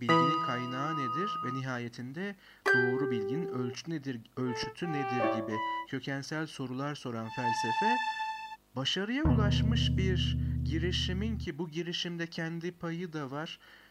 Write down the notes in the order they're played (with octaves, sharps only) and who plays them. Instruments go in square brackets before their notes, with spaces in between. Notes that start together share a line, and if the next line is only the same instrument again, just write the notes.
[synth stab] E3 B5 [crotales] D#6
[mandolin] G4 G6
[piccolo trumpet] A4
G4
[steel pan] E4 C#5 D5
[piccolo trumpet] B5
[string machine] A5
[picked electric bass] D#2 B2